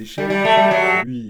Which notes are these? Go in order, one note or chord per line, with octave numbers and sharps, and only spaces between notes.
G3
G3
A3
G3
F#3